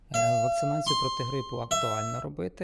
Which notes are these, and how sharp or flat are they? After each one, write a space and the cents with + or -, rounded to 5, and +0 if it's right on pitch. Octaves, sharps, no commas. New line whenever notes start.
F5 -45
C6 +10
E5 +15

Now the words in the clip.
Е, Вакцинацію проти грипу актуально робити.